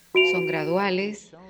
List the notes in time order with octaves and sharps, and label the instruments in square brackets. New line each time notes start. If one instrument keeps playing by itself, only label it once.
[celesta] F#4 D7 F7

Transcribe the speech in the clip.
son graduales,